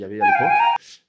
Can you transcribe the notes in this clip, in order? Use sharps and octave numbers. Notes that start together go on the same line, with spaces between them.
G#5
G5
F5
G5
G#5
A#5